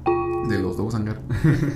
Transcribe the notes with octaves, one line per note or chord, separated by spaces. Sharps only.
F4 G5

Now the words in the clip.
de los dos hangar,